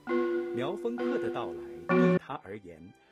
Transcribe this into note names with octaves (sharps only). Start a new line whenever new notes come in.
B3 F4 B4
B3 F4 B4
F3 B3 F#4